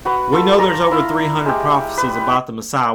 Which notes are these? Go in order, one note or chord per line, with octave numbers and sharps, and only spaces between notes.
F#4 B4 F#5
F4 A4
D5 A5 A#5 C#6
E4 E5 F5
G#3 G4
B4